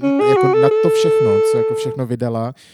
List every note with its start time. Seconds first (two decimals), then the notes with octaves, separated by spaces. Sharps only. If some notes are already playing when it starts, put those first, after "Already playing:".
0.03 C#4
0.20 G#4
0.37 F#4
0.54 A4
0.71 A4